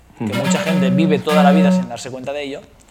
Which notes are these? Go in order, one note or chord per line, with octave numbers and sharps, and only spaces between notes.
G3
F#3
G3
F#3
F#3